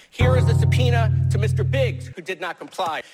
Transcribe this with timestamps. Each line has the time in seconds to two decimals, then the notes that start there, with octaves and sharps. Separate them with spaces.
0.21 F#2 C3 D#3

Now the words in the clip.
Here is the subpoena to Mr. Biggs, who did not comply.